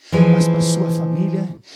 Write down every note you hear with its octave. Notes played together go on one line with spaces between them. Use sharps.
E3 F3 G#3 B4